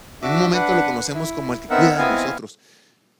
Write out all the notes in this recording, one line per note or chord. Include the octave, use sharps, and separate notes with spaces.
D4 F#4 E5 D6
D4 B4 F#5
E4
B3 C4 D#4 A#4 E5 F#5
B3 C4 E4 D#5 F5 G#5